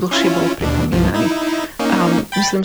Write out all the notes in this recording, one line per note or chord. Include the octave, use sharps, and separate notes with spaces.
C#4 E4 F4
D#2 B2 D4
C2 G2 F3
D#4 E4
A#3 C#4 D#4
G5 B5 A6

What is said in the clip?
dlhšie bol pripomínaný. A myslím